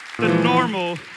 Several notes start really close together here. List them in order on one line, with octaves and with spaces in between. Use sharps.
A#2 F3 E3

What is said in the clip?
the normal